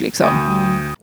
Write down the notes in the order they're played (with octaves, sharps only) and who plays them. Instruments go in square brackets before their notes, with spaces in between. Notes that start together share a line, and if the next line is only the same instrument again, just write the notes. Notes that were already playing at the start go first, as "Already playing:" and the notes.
[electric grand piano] D2 G5 D#6